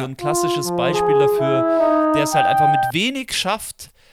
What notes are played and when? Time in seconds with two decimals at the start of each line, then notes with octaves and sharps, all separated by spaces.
0.22 F4
0.64 F3
0.94 G#4
1.40 E4
1.80 D#4
2.34 G5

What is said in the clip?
so ein klassisches Beispiel dafür, der es halt einfach mit wenig schafft,